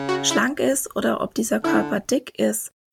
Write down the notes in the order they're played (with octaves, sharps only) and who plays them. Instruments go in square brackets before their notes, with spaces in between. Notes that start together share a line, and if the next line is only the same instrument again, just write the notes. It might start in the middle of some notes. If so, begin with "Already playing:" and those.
Already playing: [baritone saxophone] C#3
[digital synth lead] F#4
E4
[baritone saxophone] D3 [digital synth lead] E4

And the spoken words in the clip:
schlank ist oder ob dieser Körper dick ist,